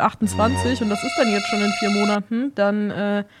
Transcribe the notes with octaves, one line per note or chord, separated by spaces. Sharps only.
F#2 A#5
F5 E6 C#7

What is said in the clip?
28 und das ist dann jetzt schon in vier Monaten, dann äh,